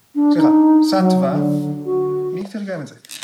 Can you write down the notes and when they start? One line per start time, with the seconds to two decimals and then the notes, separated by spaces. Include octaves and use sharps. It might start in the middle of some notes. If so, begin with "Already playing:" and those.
0.15 D4
0.37 D#4
0.99 F#3
1.31 D3
1.86 F#4